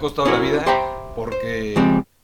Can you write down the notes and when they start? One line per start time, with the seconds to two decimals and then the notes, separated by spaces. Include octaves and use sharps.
0.25 C#4 E4 F#4 A#4
0.66 G4 C5 E5 G5 A#5 B5
1.32 C5
1.76 C#3 F3 G3 G#3 C4 G4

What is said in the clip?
costado la vida porque